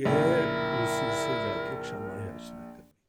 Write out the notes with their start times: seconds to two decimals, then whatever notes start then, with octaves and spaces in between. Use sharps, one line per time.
0.05 A#1 F#2 A2 C#3 E4 A#4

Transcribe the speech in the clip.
है, उसी से जाके क्षमा याचना करनी